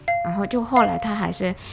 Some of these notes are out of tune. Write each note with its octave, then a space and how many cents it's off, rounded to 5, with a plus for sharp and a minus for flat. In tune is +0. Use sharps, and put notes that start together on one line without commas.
F5 -20
F5 +0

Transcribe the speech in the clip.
然后就后来他还是